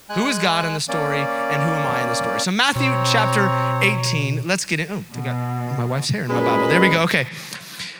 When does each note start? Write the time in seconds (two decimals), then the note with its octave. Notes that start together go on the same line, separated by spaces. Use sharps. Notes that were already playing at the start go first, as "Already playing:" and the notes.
0.10 G#3 G#5 F#6
0.89 A#3 C#4 D5
2.76 B2 C4 C#5 A#5
5.10 B2
6.29 F#2 A#2 G#3 B4 D#5 B5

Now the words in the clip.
Who is God in the story, and who am I in the story? So, Matthew chapter 18, let's get in. Oh, I got my wife's hair in my Bible. There we go. Okay.